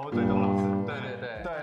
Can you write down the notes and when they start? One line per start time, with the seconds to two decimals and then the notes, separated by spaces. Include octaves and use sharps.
0.12 G2 A#2